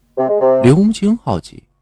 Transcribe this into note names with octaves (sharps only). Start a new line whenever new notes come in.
C3
G#3
C3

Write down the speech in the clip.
刘青好奇，